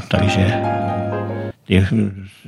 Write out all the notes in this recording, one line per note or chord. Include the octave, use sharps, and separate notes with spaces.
G#2 G3 A#3 C#4 F4 D#5 G5
D#5 G5
D#5 G5
F5 G#5
D#5 G5
G#4 C5
A#4 C#5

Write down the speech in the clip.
takže eh, ty